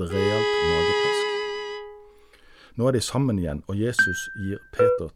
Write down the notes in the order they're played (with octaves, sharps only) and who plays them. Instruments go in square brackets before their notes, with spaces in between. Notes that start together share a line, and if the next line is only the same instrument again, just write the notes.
[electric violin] G#4 B5
[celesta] G6
B4